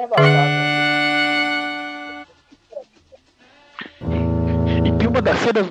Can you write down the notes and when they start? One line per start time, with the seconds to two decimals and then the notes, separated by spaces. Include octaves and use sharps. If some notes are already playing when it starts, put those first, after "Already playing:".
0.17 D3 D4 G#4 E5 F#5
4.02 E2 A2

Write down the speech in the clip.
rebaixada. né? Tem uma das cenas